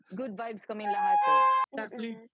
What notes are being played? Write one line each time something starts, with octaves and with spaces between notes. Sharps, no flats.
G#5
C5